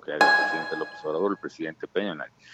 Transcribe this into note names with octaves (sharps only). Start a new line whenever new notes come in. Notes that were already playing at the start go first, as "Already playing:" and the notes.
G#5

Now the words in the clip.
que haga el presidente López Obrador, el presidente Peña, nadie.